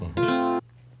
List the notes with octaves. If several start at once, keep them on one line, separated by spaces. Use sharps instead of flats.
F4
A3
C4